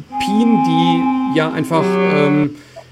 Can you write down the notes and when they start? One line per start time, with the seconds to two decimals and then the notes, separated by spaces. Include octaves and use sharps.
0.12 C4 G#5
1.72 F#3 G4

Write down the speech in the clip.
Pien, die ja einfach ähm,